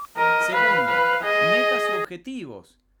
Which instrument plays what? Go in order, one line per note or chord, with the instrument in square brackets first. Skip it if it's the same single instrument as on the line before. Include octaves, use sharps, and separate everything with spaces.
[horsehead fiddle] A#4 [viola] D#5
[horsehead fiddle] B4 [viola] F5
[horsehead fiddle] B4
[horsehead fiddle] G#4 [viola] D#5